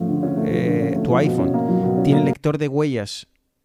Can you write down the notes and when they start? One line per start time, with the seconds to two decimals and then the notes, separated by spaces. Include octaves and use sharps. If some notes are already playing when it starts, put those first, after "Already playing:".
Already playing: F3 A3 C#4
0.08 D3
0.23 C#4
0.37 A3
0.51 F3
0.66 D3
0.81 C#4
0.96 A3
1.10 F3
1.25 B2
1.39 C#4
1.54 A#3
1.68 F#3
1.83 B2
1.98 C#4
2.12 A#3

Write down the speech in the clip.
tu iPhone, tiene lector de huellas,